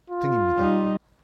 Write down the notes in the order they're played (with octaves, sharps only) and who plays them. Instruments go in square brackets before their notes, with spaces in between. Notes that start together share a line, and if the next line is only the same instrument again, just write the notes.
[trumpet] F4
[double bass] G3 D#4